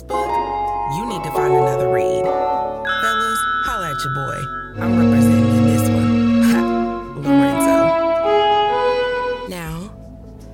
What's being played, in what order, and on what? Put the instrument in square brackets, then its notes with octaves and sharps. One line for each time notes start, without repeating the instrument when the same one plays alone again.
[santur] F4 G#4
D#5 A#5
E5 C#6
F#4 A4 E5 C#6
C#5
D4 D#5 A5 E6
[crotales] E6 F#6 G#6
[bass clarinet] G#2 [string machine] A#3 C#5 E6
[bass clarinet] F4
[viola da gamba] C#4
E4
G#4
B4